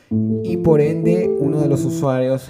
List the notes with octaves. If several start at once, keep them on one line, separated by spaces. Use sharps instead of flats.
A2
A3
F3
A3
E3
A3
G4
E3
E3
E3